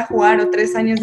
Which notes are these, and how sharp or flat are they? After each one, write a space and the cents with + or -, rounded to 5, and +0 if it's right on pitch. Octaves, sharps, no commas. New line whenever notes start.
F#4 -45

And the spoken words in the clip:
a jugar o tres años